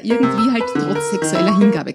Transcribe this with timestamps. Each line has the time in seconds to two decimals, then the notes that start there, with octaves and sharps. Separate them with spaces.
0.10 A#3
0.23 C3
0.38 E6
0.61 B4
0.75 D3
0.95 A#4
1.22 D#3
1.35 E4
1.48 C#6
1.61 A#3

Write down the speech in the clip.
irgendwie halt trotz sexueller Hingabe,